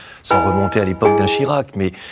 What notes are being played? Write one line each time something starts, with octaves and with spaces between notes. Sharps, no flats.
E4 B4 D#5 G#5 B5
E4 G#4 D#5 G#5